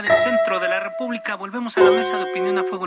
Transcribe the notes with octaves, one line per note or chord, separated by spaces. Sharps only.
E5 A#6
F#4 C5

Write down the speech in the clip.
del centro de la República. Volvemos a la mesa de opinión a fuego